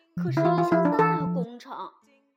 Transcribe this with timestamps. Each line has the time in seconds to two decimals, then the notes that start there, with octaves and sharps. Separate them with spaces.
0.17 F3
0.28 C3
0.36 D3 E4
0.44 E3 F4
0.58 F4
0.72 F3 E4
0.85 D4
0.99 E3 A4
1.20 E3
1.26 F3